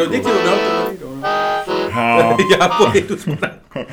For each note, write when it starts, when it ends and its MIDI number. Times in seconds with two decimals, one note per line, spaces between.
0.25 0.87 57
0.25 0.87 59
0.25 0.87 64
1.24 1.59 68
1.24 1.59 75
1.24 1.59 79
1.67 1.85 52
1.67 1.85 54
1.67 1.85 56
1.94 2.58 84
2.71 2.88 82
2.71 2.88 86
2.71 2.88 87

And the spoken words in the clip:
Jo, děti odejdou, to odejdou, no. Já pojedu s